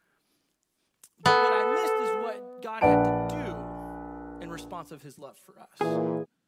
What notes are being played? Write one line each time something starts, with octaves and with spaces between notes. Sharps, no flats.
B3 A4
A#1 B4 D5 F#5 A5 D7
A#2 E3 G#4